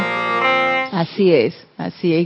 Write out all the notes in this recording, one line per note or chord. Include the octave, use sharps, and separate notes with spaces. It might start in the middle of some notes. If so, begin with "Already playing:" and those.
Already playing: A#2 F3 A#3
C4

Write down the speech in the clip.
Así es, así es.